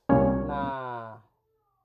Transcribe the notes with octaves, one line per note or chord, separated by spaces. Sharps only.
C2 A#2 G3 A#3 C#4 C#5